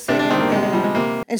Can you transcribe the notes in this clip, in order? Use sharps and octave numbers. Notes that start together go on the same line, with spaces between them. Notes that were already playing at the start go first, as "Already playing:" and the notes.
C3 D4
D4
D#3 C4
A#3
C3 G#3
G#3
F3 G3
G#3
C3 A#3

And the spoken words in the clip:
seg en uh, en